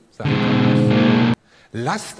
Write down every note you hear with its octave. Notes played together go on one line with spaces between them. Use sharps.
G#2 B2 D3
B1 A#3